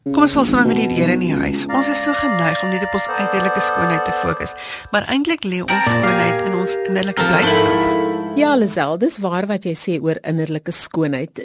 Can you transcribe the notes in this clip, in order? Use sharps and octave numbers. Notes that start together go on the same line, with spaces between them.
C#3
A#1
G#1
B2
B1
C#2
D5 F5 A#5
B3 A4 C5 D5
C4 A#4 A5
A#2 F4 D5
G4 A#4 F5 G#5 F6
F3 C4 A4 A#4
G#2 A3 E4 A4 G5